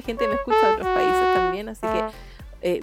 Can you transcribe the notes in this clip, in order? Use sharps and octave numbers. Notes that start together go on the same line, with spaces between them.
C#5
A4
F#4
A3